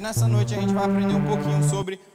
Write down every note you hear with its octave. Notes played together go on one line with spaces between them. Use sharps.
A#2
G3
D3
D3